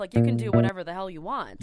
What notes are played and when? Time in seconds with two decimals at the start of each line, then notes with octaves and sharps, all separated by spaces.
0.16 A#2
0.53 A#2 E5